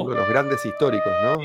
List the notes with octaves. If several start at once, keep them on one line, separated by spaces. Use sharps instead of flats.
D5
D5
D#5